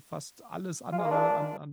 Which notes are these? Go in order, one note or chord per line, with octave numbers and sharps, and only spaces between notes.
F4
G#3
A#3
D4